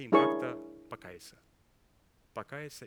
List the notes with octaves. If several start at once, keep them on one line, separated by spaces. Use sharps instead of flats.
D4 E4 G#4 A#4 C#5 C#6